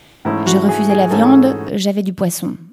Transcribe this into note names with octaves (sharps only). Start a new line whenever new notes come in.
G#2 E3 A3 C#4 E4
F#4
G#4
G#4
G#2 E3 A3 C#4 A4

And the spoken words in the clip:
Je refusais la viande, j'avais du poisson.